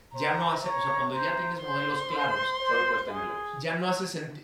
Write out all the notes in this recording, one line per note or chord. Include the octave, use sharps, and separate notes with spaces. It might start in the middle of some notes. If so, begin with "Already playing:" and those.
C5 A#5
C#5 A#5
C5 A#5
C5 C6
C5
C5
G#4